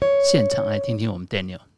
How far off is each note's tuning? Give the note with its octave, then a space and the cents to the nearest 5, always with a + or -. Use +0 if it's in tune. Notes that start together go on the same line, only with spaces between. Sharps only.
C#5 +5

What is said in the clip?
现场来听听我们 Daniel。